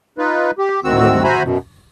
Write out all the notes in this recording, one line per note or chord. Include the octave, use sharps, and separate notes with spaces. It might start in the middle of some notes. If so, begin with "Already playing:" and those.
D#4 F4 B4
G4
D2 D#3 C4 F#4 E6
F#4 C5 E5 G#5 A#5 B5
F#2 B2